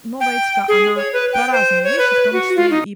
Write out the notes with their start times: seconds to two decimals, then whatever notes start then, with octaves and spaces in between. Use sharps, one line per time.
0.20 G5
0.68 G#4
0.96 C#5
1.13 B4
1.33 G5
1.52 C5
1.84 C#5
1.99 B4
2.33 F#4
2.56 F4
2.71 D#4